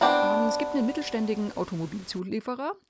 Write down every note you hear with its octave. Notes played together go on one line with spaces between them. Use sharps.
B3 C4 D4 G4